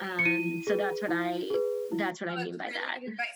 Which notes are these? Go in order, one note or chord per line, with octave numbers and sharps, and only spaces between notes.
C#7
E4 D#7
G#4 B4
E4
G#4 B4
E4